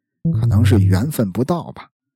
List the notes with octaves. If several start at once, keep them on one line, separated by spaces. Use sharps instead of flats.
E3
A2
A#2
G2